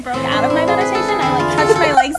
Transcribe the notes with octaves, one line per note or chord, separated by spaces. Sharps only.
A2 E3 C4
D4
E4
G#4
B4
A4
G#4
E2 D3 E4
F4
A4
A4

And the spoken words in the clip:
broke out of my meditation, I like touched my legs.